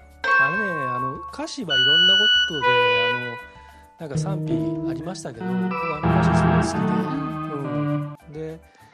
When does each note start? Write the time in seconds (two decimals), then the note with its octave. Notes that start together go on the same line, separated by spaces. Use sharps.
0.24 C5 C#6
1.70 F#6
2.62 B4
4.15 D#3
4.51 E4
5.40 F#3
5.71 B4 D6 E6
6.03 E2 A#2 E3 F3 G3 G#3
6.74 D#3 F#3 A3
7.04 D#3
7.64 D3